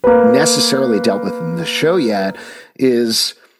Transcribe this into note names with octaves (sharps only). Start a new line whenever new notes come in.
A#3 B4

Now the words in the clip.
necessarily dealt with in the show yet is